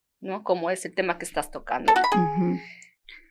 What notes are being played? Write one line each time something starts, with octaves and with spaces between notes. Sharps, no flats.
A4
F#4
B5
G#4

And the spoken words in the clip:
¿no? Como es el tema que estás tocando ahorita.